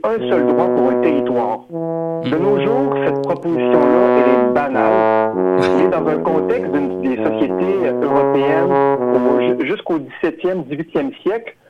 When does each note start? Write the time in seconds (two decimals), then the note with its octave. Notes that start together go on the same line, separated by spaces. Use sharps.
0.19 B2
1.71 E3
2.32 C#3
3.53 B2
4.74 A2
5.35 F#2
5.95 E2
6.26 F#2
6.55 F#2
7.16 A2
7.46 F#2
7.76 B2
8.07 C#3
8.37 C#3
8.67 C#3
8.97 B2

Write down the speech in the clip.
un seul droit pour un territoire. Hmm. De nos jours, cette proposition-là, elle est banale, mais dans un contexte des sociétés européennes jusqu'au 17e, 18e siècle,